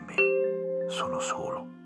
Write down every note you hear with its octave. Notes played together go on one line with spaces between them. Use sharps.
G4 C5